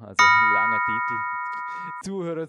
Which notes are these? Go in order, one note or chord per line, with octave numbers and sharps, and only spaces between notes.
B5 D#6 F6 A#6 C#7